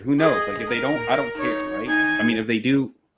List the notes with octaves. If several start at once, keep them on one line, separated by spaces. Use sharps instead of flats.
G#4 D#5
A#4
D#4 C#5
D#4 G#5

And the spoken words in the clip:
Who knows? Like if they don't, I don't care, right? I mean, if they do,